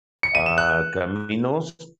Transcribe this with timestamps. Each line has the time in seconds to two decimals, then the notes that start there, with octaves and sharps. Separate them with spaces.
0.23 C#7
0.35 D#7
0.46 E7
0.58 F#6